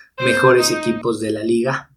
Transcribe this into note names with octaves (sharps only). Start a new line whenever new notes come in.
C5
D#4